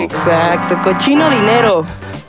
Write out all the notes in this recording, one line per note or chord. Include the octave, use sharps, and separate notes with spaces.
G#2 D3 D#3 F3
F3 G3 B3 C#4
C3 E3 A#3 C4 C#5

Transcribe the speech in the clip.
Exacto, cochino dinero.